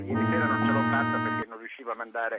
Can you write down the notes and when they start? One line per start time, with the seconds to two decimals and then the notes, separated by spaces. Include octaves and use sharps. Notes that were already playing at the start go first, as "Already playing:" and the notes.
Already playing: G2
0.10 A#2
0.15 A2 D#4
0.62 A#2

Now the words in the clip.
Ieri sera non ce l'ho fatta perché non riuscivo a mandare...